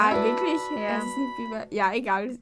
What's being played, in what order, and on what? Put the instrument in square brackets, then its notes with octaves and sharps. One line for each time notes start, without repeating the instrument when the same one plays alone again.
[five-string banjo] D4 E4 [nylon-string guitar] F#4 B4 [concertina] B5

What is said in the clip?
Ah, wirklich? Ja. Das ist nicht Viva... Ja, egal.